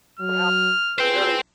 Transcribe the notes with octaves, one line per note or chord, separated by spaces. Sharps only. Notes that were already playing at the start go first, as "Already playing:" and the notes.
F#3 F6
F4 G#4 B4 C5 G5